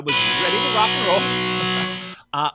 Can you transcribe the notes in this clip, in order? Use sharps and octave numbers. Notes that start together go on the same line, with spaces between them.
F#3 B4